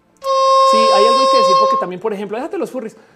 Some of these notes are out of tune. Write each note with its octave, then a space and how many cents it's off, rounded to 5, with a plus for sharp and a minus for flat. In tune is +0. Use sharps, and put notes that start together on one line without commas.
C5 +35